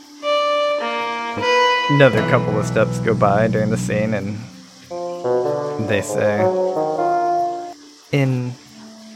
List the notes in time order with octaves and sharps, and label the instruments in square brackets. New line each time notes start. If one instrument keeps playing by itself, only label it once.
[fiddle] D5
A#3
B4
[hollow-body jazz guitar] B1 E3
[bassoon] F3
B2
D3
A2
G#2
F#3
F#3
D#3
F4